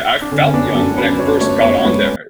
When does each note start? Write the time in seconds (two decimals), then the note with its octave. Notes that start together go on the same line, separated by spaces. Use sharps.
0.22 D4
0.32 D3 C#4
0.47 C#4
0.54 B3 D4
0.75 F#2 A4
0.98 F#3 B4
1.19 F#2 C#5
1.41 A3 C#5
1.63 B3 C#5
1.85 G#3 B4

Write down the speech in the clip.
I, I felt young when I first got on there.